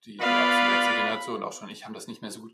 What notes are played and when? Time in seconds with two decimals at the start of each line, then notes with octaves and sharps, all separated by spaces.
0.21 B3 F4 B4 D5 F5 B5